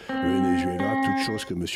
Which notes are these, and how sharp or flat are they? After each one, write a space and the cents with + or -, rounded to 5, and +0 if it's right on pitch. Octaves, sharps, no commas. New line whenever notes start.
C4 +15
C4 +45